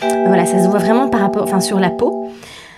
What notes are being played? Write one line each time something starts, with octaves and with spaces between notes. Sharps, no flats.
A#3 G4 B4 E5 G5 G#5